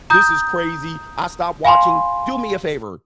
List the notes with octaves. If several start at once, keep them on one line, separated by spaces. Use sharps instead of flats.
A#5 D#6 G6
F5 G#5 B5 C6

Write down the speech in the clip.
This is crazy. I stop watching. Do me a favor.